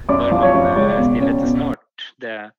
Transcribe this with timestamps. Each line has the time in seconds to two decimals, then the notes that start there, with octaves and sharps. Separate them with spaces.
0.09 F#2 D5 D6
0.31 F3
0.42 C#5 C#6
0.53 F#2
0.76 C#2 D5
0.98 B2
1.21 C#4
1.43 B2